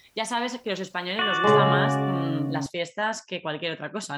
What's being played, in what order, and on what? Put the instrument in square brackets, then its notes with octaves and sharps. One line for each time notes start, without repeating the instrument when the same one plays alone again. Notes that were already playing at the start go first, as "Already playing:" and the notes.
[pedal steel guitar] F#4 D5
[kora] C#3 G#3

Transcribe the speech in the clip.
ya sabes que los españoles nos gustan más mm, las fiestas que cualquier otra cosa,